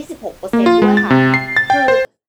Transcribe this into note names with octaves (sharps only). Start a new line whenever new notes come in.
A#3
F4
G#3
A6
C3
C7
A6
G5
C5